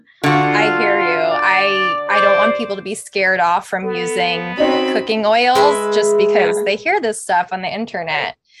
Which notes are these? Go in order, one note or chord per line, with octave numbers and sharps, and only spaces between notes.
D3 F4 F#4
D5
G4 C5 D5
B3 A4
C4 C#4 D#4 F#4 C#5 B5
G#3 B4 E5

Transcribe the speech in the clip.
i hear you i i don't want people to be scared off from using cooking oils just because yeah. they hear this stuff on the internet